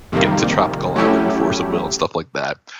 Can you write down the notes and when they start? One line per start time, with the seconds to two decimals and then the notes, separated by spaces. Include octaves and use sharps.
0.12 F2 C3 D#3 G3 A#3
0.96 F#3 A3 C#4 E4 G4